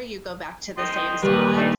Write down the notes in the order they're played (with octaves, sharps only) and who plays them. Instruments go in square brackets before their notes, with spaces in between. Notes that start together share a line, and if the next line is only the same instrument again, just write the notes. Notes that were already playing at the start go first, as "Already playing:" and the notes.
[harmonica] D#5 G5 C6
[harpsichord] A#2 D#3 G3 [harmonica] B4
[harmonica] A3 D4 D#4